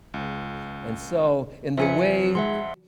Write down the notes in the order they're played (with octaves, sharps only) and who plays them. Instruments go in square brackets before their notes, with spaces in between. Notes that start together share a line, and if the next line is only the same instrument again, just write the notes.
[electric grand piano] C#2
[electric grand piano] F2 B4 [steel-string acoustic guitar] F3 C4 [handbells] E5 G#5 C#7
[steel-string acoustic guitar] G#3 D#4 [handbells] E5 F#5 C6